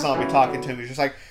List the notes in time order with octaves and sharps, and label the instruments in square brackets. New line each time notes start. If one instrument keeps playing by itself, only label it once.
[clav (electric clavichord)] C#2 C#3 F#3 C#4 E4 [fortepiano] E3
[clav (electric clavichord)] D3 F#3 B3